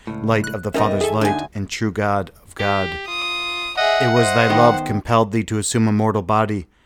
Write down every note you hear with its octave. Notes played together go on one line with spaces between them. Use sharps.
C#2 A2
F#6
C2 G3 B3 C#4 D#4 A#4 D#5 E5
D#3 G#4 A4 E5 G#5
D2 D4 D#4 G#5
G4
F4 D#6
G#4 D#5 E5 F#5
C5 D#5
D#3 B3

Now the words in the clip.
light of the Father's light, and true God of God. It was thy love compelled thee to assume a mortal body,